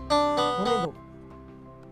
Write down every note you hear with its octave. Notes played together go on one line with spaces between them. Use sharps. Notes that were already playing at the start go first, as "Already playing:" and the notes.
D4
B3
B3